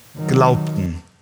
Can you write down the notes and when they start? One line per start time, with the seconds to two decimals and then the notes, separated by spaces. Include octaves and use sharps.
0.18 D#3 F#3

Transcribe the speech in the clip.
glaubten